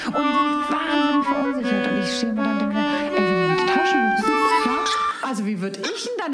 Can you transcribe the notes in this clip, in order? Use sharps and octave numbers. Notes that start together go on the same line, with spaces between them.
D4 E6
D6
C#6
D6
D4 D6
E6
C#6
C#4 B5
D5
B4
D5
B3 C#5
C#4 C#5
D5
D4 E5
D5
C#5
D5
F#4
G5
A5
G5
A4 E6
D6
C#6
B5
D6